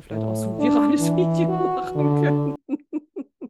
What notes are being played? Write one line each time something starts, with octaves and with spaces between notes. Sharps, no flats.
A2
D4
E3
F#4
D3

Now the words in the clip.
vielleicht auch so ein virales Video machen können.